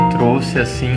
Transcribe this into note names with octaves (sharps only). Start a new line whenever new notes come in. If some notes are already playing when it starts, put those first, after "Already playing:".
Already playing: F3 D#4 A#4 F5 A#5